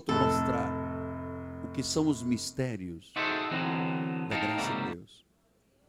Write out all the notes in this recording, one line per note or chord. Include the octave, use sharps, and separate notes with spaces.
F1 A2 A4
D#4 F#4 G#4 A4 C5 E5
D3 E3 F#3 B3 C4
D#4 G4 A#4 F5 A5
C#2 G#2 C3 F#3 G3 A#3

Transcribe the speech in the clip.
te mostrar o que são os mistérios da graça de Deus.